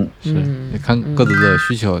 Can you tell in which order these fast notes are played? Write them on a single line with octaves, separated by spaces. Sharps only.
F6 B6 G6 D#6 A6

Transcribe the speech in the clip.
嗯，是嗯得看各自的需求。